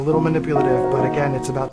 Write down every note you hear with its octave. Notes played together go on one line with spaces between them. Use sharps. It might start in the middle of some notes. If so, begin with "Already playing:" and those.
C3 F3 A#3 F4
D#4 F#4
C#5
C5
A#4
G#4
D#3 A#3 D#4 F#4